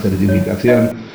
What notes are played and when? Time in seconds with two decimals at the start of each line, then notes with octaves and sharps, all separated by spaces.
0.28 C#5
0.67 D#4 F#4 A#4 C#5 D#5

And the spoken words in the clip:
certificación